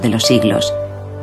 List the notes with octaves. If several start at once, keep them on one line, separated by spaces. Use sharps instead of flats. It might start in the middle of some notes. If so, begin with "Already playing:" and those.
D5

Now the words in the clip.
de los siglos.